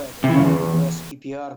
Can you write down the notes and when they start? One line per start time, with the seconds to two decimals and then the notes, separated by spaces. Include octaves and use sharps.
0.24 C3
0.29 E3
0.34 C#3
0.40 F#2
0.45 E2